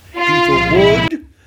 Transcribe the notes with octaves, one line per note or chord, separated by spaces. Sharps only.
F4
C2 A#2 F3 G#3
E4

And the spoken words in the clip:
Peter Wood,